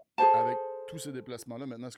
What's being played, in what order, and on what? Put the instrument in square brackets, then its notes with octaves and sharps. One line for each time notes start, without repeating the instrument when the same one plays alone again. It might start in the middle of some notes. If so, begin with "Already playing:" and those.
[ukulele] G#4 A4 C5 A5